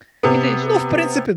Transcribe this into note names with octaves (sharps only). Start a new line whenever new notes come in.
C3 B3